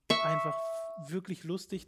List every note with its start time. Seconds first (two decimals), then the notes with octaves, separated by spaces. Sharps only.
0.10 E5 C#6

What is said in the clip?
einfach wirklich lustig.